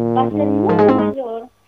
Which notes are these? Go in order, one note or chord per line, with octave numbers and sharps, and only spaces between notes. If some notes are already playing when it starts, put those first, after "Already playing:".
Already playing: A#2 D#3
G#2
F3
G#3
C4
G#3